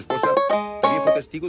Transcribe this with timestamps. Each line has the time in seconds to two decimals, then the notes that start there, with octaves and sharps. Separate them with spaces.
0.10 A4
0.23 C5
0.37 C#5
0.49 G#3 C#4 D#5
0.83 G#3 C#4 C#5
1.07 D#5